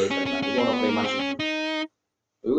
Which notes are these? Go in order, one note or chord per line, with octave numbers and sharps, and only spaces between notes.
C#4
C#4
C#4
C4
B3
A#3
C4
C#4
D#4